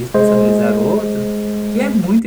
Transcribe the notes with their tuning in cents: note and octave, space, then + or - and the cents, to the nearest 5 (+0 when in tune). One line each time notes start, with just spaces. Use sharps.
G#3 +10 C5 +0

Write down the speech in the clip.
responsabilizar o outro, que é muito